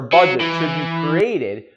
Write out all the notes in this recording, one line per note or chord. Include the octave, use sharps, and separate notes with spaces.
F#3
E3